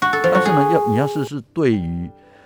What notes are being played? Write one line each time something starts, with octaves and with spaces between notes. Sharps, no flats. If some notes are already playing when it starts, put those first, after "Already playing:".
F#4
A4
F3
F#4
G#4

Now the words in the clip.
但是呢，要你要是是对于